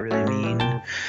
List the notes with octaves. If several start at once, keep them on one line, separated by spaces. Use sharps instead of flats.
F#3 A3 C#4
C3
E3 G3
A#2 G5 A5